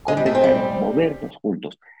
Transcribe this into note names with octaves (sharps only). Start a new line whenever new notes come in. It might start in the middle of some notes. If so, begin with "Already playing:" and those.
G#3
G3
A3
C4
G3